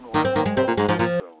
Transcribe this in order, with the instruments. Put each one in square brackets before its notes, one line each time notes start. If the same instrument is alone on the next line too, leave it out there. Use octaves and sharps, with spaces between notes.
[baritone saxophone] D#3 [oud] A#3
[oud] C4
[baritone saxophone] D#3 [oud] A#3
[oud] G#3
[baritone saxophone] C3 [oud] C4
[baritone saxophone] A#2
[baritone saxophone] G#2 [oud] G#3
[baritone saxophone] G#2 [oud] F3
[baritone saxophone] A#2 [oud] F3